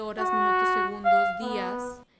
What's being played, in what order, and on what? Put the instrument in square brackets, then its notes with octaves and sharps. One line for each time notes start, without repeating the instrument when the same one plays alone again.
[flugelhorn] F#4
F5
B3